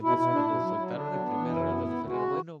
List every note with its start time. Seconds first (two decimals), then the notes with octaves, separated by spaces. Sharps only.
0.02 B2 E4
0.17 B2 E4
0.32 D4
0.46 B2
0.61 F#3
0.76 F#3
0.90 D3 D4
1.05 F#3
1.20 B3
1.34 E3
1.49 F#2 E4
1.64 B3
1.78 D2
1.93 D2
2.07 G#3 F#4
2.22 C#3